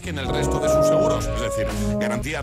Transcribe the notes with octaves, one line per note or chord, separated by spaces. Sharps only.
C#2 A#2 D3 E3 F#3 F#4
G1 C#2 G2 D#5
C#5
G#3